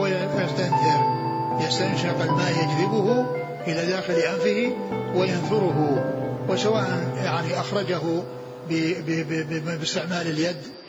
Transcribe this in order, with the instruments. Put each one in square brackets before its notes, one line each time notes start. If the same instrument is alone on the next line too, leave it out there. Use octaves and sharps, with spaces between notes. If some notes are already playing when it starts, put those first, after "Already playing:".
Already playing: [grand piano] D3 [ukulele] A4
[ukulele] D5
[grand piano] C3
[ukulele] A4
[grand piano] B2 [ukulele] A5
[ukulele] A4
[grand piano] A2
[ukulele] A5
[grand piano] B2 [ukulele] G5
[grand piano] E3
[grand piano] D3 [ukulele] A4
[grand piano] C3
[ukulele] C5
[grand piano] D3 [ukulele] B5
[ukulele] G5
[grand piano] E3
[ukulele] B5
B4
F5
D5
D5
B4
B4
[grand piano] G3 [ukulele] A4
[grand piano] B2 [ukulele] A4
[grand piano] D3 [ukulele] A4
[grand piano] D3 [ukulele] G5
[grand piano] C3 [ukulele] G5
[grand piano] C3
[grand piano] D3 [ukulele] C5
[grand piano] B2 [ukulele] A4
[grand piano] B2 [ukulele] G5
[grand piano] C3 [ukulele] G5
[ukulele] A4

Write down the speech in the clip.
ويستنثر يستنشق الماء يجذبه إلى داخل أنفه وينثره وسواء يعني أخرجه باستعمال اليد